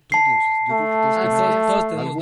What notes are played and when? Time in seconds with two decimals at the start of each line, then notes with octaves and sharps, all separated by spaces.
0.12 A5 C7
0.71 A3